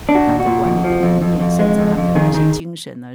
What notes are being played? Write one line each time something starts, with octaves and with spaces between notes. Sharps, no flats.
D4
F#4
A#2
F#4
A#2
F2
F3
F2
F2
F2
G#3
F2
F2
D#3 G#4
D#3